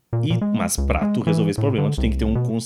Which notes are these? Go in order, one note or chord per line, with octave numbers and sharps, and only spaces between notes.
A#2
A#2
G#3
C#2
G#3
E3
A2
D3
C2
B2